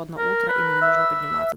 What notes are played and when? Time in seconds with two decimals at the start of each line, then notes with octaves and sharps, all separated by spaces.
0.18 A#4
0.49 B4
0.82 E5